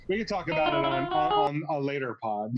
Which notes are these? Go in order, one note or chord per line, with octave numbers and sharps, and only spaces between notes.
D#4
F4
E4
E4
F4
F#4
G#4